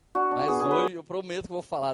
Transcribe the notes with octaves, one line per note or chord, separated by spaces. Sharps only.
D4 F#4
D4
B3 G#4
G#4
F#3
B4